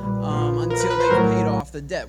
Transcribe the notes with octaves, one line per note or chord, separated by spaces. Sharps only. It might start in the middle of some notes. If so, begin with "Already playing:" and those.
Already playing: A#2 G3 B4
A#2 F3
A#4
B4
B4
C5
A2 F#3 A#4